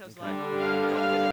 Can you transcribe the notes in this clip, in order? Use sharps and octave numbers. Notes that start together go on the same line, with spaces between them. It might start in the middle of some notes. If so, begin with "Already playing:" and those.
D3 G3 D4
F5
F5